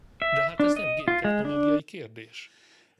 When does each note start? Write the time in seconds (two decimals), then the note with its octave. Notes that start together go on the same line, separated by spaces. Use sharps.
0.22 E5
0.60 D4
0.76 D#5
1.08 F4
1.24 G#3
1.45 D4